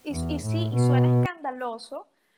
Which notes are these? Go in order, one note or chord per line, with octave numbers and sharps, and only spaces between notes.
E2
A2
B2